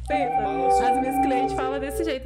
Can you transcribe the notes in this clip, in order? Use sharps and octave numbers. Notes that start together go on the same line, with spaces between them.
C#4 G5
F#5
C#4 G5
G4 G5
B4
C#4
C#4
C#4
G4
A4
A4
C#5
A4